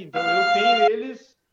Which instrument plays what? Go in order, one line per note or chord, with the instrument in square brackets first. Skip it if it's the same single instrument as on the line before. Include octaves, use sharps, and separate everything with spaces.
[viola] F5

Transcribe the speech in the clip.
Então, eu tenho eles